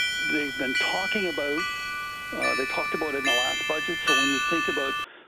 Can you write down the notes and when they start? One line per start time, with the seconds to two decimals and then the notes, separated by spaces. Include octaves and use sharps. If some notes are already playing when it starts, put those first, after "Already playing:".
Already playing: F#6 B6 D7 G7
0.75 F#6 B6 D7 F#7
1.58 D6 F#6 B6 F#7
2.42 D6 A6 D7
3.25 A6 C7 E7 G7
4.07 D6 F#6 A6 E7 G7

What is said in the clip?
they've been talking about uh, they talked about it in the last budget. So when you think about,